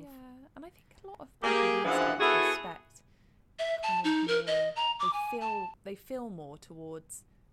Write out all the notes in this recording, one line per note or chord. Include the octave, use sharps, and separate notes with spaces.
A#3 G4 G#4
F#2 E3 F3 D4 G#4 F#5
B3 E4 F#4 G#4 A4
E5
A5
D#4
A#4
D#5
A#5
D6
G#5
A5